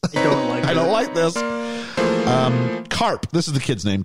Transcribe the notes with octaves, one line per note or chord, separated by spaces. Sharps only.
C4 D#4 B4 C#5 A#5 B6
A#3 D5 C6 F6
E3 F3 A3 A#3 G#4 C5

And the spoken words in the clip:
I don't like this. I it. don't like this." Um, Karp, this is the kid's name.